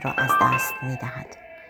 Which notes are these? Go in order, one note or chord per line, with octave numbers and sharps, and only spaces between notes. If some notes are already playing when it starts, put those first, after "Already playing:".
E7
G6
D6
C6
E7